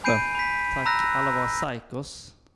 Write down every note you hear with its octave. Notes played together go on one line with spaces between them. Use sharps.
G#5 B5 G6 C7 D7 D#7
B5 B6
A#5 B5 E6 F#6 A#6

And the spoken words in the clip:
själv. Tack alla våra psychos